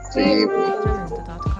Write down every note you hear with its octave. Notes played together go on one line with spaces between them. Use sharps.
C4
G4
G4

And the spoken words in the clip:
Sí, güey.